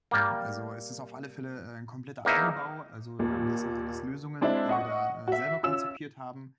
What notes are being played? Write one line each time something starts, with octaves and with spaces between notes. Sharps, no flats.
G3 A#3
E2 A#3 D#4 E4 E5
D#2 A#2
G#3 C4 D4 E4
D#5 F#5 C#6
F#4 E5
C#4 F4 E6 E7